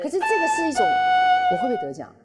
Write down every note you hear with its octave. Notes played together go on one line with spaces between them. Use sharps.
A5
F#5